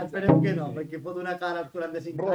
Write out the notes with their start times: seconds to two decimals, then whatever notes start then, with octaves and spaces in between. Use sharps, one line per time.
0.28 C#3 E3 C#4 D#4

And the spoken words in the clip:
Esperem que no, perquè fot una cara als 45 Bro.